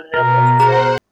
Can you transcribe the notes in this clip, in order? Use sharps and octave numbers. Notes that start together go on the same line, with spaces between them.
B2 A#4
G#4 C5 F#5 A#5